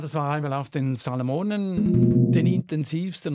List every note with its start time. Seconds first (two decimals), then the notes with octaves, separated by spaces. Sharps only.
1.77 G#3
1.86 F3
1.94 B2
2.02 A#3
2.11 C3